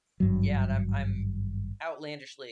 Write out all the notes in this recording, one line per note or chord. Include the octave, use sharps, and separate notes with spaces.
G#1 G2 F#3